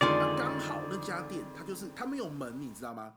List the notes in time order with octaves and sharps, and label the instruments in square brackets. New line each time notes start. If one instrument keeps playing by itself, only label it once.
[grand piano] F2 D#3 G#3 [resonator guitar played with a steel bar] D3 F4 G#5 [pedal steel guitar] D5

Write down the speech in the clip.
那刚好那家店它就是它没有门，你知道吗？